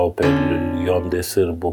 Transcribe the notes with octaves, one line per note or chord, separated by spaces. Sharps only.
D3 C#4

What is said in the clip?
operului Ion de Sârbu